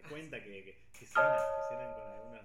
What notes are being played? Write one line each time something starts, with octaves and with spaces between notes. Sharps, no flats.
C#5 D#5 A5 D#6 F6